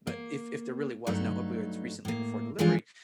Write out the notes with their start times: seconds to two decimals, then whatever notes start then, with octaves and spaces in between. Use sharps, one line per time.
0.07 A#3
1.07 G2 F#3 A3 D#4
2.05 A2 A#3
2.59 E3 F3 G#3 A3 D4 F4